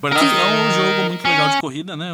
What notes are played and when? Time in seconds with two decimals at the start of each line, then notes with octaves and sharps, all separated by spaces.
0.12 A#4 D#5
1.25 C#4